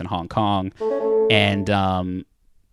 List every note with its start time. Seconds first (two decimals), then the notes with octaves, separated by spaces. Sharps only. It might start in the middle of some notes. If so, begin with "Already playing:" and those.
0.81 A3
0.90 C#4
1.00 A3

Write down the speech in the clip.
in Hong Kong, and um.